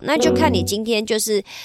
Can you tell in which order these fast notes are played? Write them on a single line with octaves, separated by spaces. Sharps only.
A#3 B3 F#3 F#2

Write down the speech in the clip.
那就看你今天就是